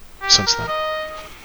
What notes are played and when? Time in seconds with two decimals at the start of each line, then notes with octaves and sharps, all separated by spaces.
0.22 G4
0.47 A#4
0.68 D#5